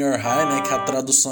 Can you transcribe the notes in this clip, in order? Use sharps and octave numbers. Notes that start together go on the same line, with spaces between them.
G3
G3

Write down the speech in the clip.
You're High, né? Que a tradução